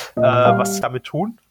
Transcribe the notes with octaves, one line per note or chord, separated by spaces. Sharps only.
A#2 D#5
G3 F5